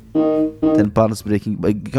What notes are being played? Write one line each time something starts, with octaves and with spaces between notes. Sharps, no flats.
D#3
D#3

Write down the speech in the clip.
ten pan z Breaking Bad,